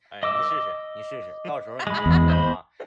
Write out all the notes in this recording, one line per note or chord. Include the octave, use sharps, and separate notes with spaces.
D#5 D6 E6
G#3 B5
E2
C5 D#5 B5